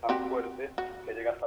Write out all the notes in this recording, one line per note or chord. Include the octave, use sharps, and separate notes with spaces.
C4 F#4 G4
F#4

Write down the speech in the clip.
tan fuerte que llega hasta